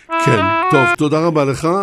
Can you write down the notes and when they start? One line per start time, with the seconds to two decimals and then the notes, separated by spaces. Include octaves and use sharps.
0.11 E4
0.36 D#4
0.42 E4
0.63 F#4
0.74 F4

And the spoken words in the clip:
כן, טוב, תודה רבה לך.